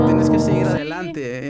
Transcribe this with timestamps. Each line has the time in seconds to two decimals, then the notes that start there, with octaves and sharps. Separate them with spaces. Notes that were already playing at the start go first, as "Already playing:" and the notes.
Already playing: F1 D#2 A#3
0.09 D#3
0.30 F1
0.50 F1